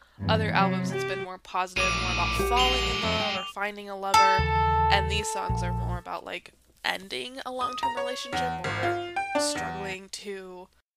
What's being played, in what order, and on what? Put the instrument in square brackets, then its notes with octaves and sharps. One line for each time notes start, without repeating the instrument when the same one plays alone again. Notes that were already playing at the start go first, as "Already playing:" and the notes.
[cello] E2 G2
C3 F#3
G4
[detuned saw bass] A#1 [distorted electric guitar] A2 F3 [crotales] D6 D#7
[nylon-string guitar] G4 F#5
[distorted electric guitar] F#3 G#3 [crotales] F7 G7
[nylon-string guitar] F2
G5
[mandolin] A4 [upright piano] A5
[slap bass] D#2 C#3 E3
A#1
[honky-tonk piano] D#6
A#5
C#5
E2
G#1
F4
G5
D4
E2